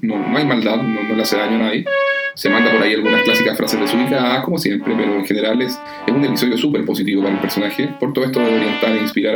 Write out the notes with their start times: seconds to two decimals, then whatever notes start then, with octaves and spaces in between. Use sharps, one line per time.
0.10 E2 C#3 E3 F#4
0.70 G4
1.29 B2 G3 B3
1.87 C#5
2.46 F#2 D3 G3 B3 C#5
3.05 B4
3.64 A2 G3 B3 C#4
4.81 F#2 E3 G3 B3 C#4
5.41 D4
5.99 G2 E3 G3 B3
7.17 F#2 C#3 E3 A3 C#4
8.35 B2 A3 D4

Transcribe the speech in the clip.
no, no hay maldad, no, no le hace daño a nadie. Se manda por ahí algunas clásicas frases desubicadas, como siempre, pero en general es, es un episodio súper positivo para el personaje, por todo esto de orientar e inspirar